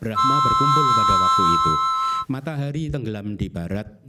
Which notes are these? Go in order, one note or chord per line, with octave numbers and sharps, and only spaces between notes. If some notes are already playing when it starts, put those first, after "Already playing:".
C6 E6